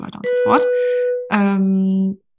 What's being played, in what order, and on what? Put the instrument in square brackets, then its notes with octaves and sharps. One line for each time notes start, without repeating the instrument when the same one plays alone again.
[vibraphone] B4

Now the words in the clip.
weiter und so fort. Ähm,